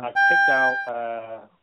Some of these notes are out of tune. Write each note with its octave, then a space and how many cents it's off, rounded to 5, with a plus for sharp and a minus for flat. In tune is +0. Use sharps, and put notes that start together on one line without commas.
G5 +20